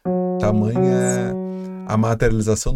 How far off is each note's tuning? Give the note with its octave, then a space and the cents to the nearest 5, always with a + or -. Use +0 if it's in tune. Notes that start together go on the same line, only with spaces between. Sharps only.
F#3 -30
F#3 +15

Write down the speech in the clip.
Tamanha a materialização